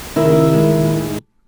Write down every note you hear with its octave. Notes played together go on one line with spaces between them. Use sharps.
D#3 E4
G#3